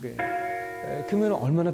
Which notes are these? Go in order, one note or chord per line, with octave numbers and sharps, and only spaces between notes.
E4 F#4 A#4 C#5 F5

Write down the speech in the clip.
거예요. 에, 그러면 얼마나